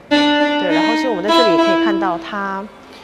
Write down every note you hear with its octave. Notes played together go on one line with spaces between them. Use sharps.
D4
D4
D#4
E4
E4